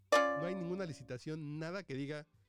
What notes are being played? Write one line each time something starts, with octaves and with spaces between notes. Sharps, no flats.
C#4 F4 D5